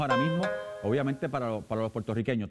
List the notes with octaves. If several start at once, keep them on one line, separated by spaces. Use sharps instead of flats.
C5
G#3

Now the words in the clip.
ahora mismo, obviamente para, para los puertorriqueños.